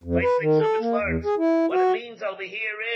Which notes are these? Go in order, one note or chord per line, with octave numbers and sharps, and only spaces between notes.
F2
B4
D#3
A4
A#3
E2
G#4
E4
F#4